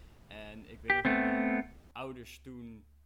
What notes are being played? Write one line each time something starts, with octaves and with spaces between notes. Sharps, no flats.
G4
A3 B3 C4